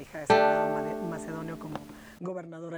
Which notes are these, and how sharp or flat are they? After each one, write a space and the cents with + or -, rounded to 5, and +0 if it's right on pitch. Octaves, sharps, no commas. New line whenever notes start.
A3 +0 D4 +10 G4 +0